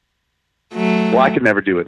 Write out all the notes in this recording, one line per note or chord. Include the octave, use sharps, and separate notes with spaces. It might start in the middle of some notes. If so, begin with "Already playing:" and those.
F#3 A3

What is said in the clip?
Well, I could never do it.